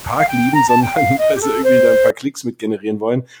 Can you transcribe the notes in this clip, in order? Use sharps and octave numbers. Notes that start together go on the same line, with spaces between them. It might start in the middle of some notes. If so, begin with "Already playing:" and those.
F5
G5
A#5
A5
G5
F5
D#5
G4
A4
C5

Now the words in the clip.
Park lieben, sondern weil sie irgendwie da ein paar Klicks mit generieren wollen.